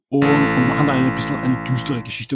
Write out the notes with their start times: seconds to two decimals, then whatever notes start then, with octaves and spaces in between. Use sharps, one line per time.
0.22 A1 A4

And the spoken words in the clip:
und, und machen dann ein bisschen eine düstere Geschichte.